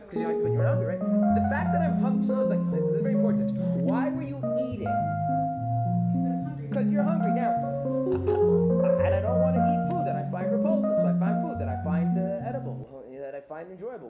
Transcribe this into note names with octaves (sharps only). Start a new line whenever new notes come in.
A#3 G#4
A#2
C#5
F#3
G#3 D#5
F5
F#2
F#5
F3
F5
G#3
C4
C5
F3
D#3 A#4
G#3
C#5
C3
F3
C4
C3
A#3 D#5
G#2
F5
D#3
C4
A#2
F3
C4
C#3
G#3
F3 F#5
F5
A#3
F5
C#3
C#5
C4 C5
F#4
F#2
G#4
F3
A#4
A#3 C5
C#5
C5
F#2 C#5
F3 D#5
A#3 F5
C#3
F#3
G#3 C#5
C4
D#5
F3
A#3 F5
F#2
F#5
F3
A#3
C3